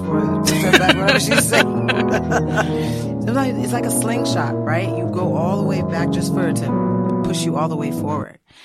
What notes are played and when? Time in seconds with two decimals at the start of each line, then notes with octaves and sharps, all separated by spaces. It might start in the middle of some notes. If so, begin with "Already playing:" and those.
Already playing: F#2
0.09 D#3 G#3 D#4
0.27 F#2
0.46 D#3 G#3 D#4
0.64 E2
0.82 C#3 E3
1.00 E2
1.19 C#3 E3
1.37 A#2
1.55 G#3 B3 F#4
1.74 A#2
1.92 G#3 B3 F#4
2.11 E2
2.29 D#3 A#3
2.48 E2
2.66 D#3 A#3
2.84 A#2
3.02 G#3 C#4
3.21 A#2
3.39 G#3 C#4
3.58 B2
3.75 A#3 C#4 E4
3.94 B2
4.12 A#3 C#4 E4
4.30 A#2
4.48 A#3 E4
4.66 A#2
4.85 E4
4.90 A#3
5.03 G#2
5.22 D#3 F#3 C#4
5.40 G#2
5.59 D#3 F#3 C#4
5.77 F#2
5.95 C#3 E3 G#3
6.13 F#2
6.31 C#3 E3 G#3
6.50 A#2
6.68 F#3 B3
6.86 A#2
7.05 F#3 B3
7.23 E3
7.41 B3 E4
7.60 E3
7.78 B3 E4
7.97 G#2